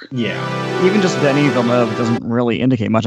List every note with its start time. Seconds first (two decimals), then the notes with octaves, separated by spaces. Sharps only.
0.12 C3 E3 G3 G4 B4
0.46 F#4 A4
0.81 E4 G4
1.50 B2 G3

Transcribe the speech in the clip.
Yeah. Even just Denis Villeneuve doesn't really indicate much.